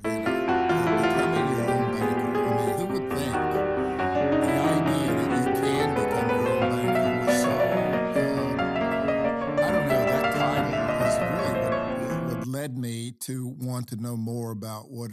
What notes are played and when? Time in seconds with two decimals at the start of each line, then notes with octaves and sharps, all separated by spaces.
0.04 A3 E4
0.26 C3 F4
0.47 F2 F#4
0.69 E3 F4
0.87 A3 E4
1.03 F4
1.14 C3 F4
1.36 A#2 G4
1.58 G3
1.68 G4
1.79 A#2
2.01 B3 G#4
2.17 G4
2.23 A#2
2.35 G#4
2.45 G3
2.51 G#4
2.67 G3 G4
2.89 C3
3.11 E2
3.33 D#3 F#4
3.55 G3
3.77 C3
3.99 F#2 F#4
4.15 D4
4.21 C#3
4.32 D#4
4.42 F#2
4.48 E4
4.64 E3 D#4
4.86 F#2 D#4
5.08 C#3 F4
5.30 B3 F#4
5.46 G4
5.51 B2
5.63 G#4
5.75 E2
5.80 A4
5.96 G#3 B4
6.12 A#4
6.18 B3
6.29 B4
6.40 B2
6.46 C5
6.62 B2 F5
6.84 F#3 F5
6.95 E5
7.05 B2
7.27 B3 D5
7.44 C#5
7.50 B2
7.60 D5
7.72 F#3
7.77 D#5
7.93 A#3 D#5
8.15 C#3 D5
8.36 E2 C#5
8.59 F#3 F5
8.76 E5
8.81 A#3
8.92 E5
9.03 C#3
9.08 D#5
9.24 A#3 D5
9.41 C#5
9.47 D3
9.57 D5
9.68 D2
9.74 D5
9.90 G3 E5
10.07 A#3 E5
10.24 F5
10.34 D3
10.40 F5
10.57 C2 F5
10.73 E5
10.78 A#2
10.88 D#5
11.00 C2 D#5
11.05 E5
11.22 F3 D#5
11.39 C#5
11.44 C2
11.55 C5
11.65 A#2
11.72 C#5
11.88 C4
12.10 E3